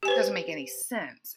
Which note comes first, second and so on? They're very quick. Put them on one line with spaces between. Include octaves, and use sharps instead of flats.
G4 G#5 B4 C5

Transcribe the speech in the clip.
It doesn't make any sense.